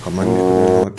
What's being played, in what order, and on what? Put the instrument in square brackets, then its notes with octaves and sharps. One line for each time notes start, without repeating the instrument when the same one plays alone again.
[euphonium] F#2